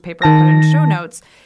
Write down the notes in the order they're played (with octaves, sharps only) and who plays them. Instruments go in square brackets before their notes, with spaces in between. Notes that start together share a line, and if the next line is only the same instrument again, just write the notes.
[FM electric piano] D#3 A5 A#6